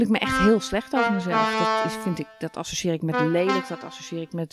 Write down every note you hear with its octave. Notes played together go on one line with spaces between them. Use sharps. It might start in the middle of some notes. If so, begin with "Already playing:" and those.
C4
A#3
A3
B3
C4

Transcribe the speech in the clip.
ik me echt heel slecht over mezelf. Dat, is, vind ik, dat associeer ik met lelijk, dat associeer ik met